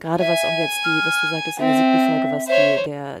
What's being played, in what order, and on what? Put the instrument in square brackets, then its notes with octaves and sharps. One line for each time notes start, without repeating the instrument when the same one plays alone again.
[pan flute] E5 [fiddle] G#5
[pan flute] F6
[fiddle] C4 [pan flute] E5
[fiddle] C5 C#5 [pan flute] E5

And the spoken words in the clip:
Gerade was auch jetzt die, was du sagtest in der siebten Folge, was die, der,